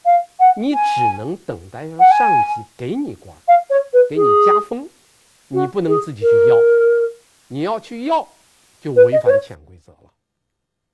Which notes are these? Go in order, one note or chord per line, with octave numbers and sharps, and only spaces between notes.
F5
F#5
G#5
F#5
G#5
F5
C#5
B4
G#4
F#4
G#4
A#4
B4
D#5
B4
C#5